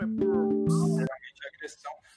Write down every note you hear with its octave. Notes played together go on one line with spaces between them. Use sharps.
A3
D4 G4
A3
D4 G4
E3
A3 G4